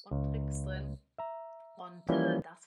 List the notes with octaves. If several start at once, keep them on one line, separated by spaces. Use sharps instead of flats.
C#2
E5 A#5
E3 F3 G3 A#3 C#4 E4